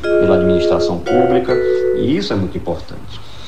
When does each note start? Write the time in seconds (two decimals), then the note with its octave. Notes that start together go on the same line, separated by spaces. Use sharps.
0.04 F4 G#4 D#5
1.06 F4 F#4 B4 C#5 F5 F#5
1.47 F#4 A4 B4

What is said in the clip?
pela administração pública, e isso é muito importante.